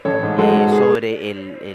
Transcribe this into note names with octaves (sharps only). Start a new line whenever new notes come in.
A1 A4 C#5
G#2
G#3 F#4 A4
G#2
G#4